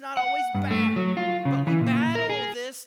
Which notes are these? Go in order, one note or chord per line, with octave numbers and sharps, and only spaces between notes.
F#5
G2
A3
F#3
F4
C#3
E3
A#2
A#4
G#4